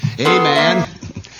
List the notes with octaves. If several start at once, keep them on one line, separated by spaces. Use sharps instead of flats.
B3 F4 G#4 A4
A#3 E5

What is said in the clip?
"Hey man,